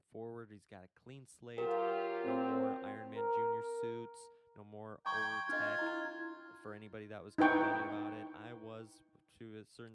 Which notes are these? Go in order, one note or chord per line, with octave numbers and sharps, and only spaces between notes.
F#3 F4 G4 A#4
C4
A#4
G5 A#5 C6 C#6 G#6
D4 F4 D#5
E4 A#5
D#4 E4 B4 G5 C#6